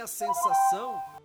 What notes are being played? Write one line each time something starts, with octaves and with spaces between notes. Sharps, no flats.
F5
B5
F5
C6
G5